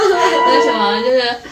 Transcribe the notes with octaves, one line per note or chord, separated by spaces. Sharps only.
A#4 B5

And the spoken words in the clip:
那什么就是